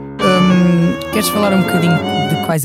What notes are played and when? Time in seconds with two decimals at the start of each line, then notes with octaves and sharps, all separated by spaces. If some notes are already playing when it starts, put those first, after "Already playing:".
Already playing: C#2 C#3
0.19 D2 D3 D5
0.35 D#2 D#3
0.50 E2 E3 C#5
0.82 C#5
1.12 F2 F3 D5
1.23 F2 F3
1.33 G2 G3
1.43 C3 C4 F5
1.54 A#2 A#3
1.65 A2 A3
1.74 G#2 G#3
1.85 F#2 F#3
1.95 G2 G3
2.05 G#2 G#3 F#5